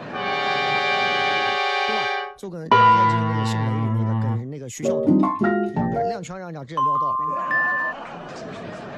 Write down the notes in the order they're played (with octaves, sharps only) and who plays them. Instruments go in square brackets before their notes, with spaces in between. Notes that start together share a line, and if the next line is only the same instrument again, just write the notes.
[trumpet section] G4 G#4 C#5 D5 F#5 G5
[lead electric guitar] A2 [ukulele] A#4 B4 B5
[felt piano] A#3 G4 C#5 D#5
F3 G3 C4 D4 D#4
A5 C6 C#6
G#3 F4 F#4 F5 F6 A#6
A#1 G5 A5
A#4 F5
[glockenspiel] C6
D6
A6